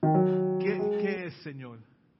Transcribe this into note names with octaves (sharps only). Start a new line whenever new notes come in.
D#3
F#3
G#3